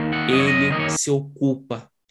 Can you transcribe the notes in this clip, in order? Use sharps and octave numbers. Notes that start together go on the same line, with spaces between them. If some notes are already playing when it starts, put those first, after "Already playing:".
Already playing: D#3 A#3
F#5
F#2 D#5
C#5
D#5
D#3 A#3 C#5 D#5